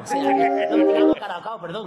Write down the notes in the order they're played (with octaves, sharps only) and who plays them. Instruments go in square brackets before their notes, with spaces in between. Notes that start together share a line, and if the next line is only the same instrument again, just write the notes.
[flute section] C#4 G4 C#5 G#5
G5
F5
D#5
D#4 G4 A#4 C#5
D#5